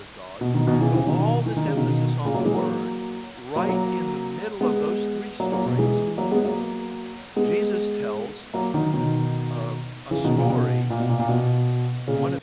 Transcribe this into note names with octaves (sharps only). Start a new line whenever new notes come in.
B2
B2 D#3
B2 D#3
C#3 E3
C#3 E3
B2 D#3
E3
D#3
C#3
B2 D#3
A#2 C#3
F#3 A#3
E3 G#3
F#3 A#3
F#3 A#3
F#3 A#3
G#3 B3
F#3 A#3
F#3 A#3
B2
E3 G#3
F#3 A#3
G#3 B3
F#3 A#3
G#3 B3
F#3 A#3
D#3 F#3
B2 D#3
C#3 E3
B2 D#3
A#2 C#3
B2
A#2
B2
A#2
A#2
B2
A#2 C#3